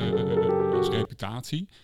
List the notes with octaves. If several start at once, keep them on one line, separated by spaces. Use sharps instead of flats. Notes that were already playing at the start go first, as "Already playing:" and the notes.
Already playing: F#2 C#3 F#3 G#4
A4
A#4
A4
G4
G4
F#4
F#4